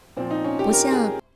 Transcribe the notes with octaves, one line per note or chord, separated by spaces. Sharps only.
A#2 F3 C4
D#4
C#4
G4
A#4
G#4